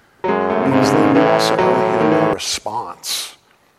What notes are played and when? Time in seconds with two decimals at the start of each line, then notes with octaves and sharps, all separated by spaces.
0.24 F#3
0.28 F#2 G#3
0.50 A3
0.63 C#3
0.71 G#2 C3
0.83 C#3
0.93 D#3
1.04 C#3
1.15 A2 E3
1.58 A2 F#3
2.01 D#3
2.12 E3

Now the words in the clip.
It means that you also owe Him a response.